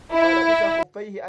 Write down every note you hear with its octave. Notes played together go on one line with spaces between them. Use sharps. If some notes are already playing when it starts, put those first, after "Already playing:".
E4